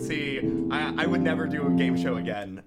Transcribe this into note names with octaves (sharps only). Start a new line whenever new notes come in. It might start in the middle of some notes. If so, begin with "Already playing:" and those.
Already playing: C2 A#2 A3 E4 G4
E2 C3 E3 A3 E4
G2 F3 C4 G4
F2 C3 F3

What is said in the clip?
see. I, I would never do a game show again.